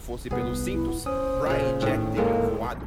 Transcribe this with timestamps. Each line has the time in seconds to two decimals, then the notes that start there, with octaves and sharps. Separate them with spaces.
0.31 C2 B3 G#4
0.74 E4
1.06 C#4 C5 D#6
1.46 A#2 C#3
1.82 A2 D#3
2.17 A2 D#3 G#3 A#3 A4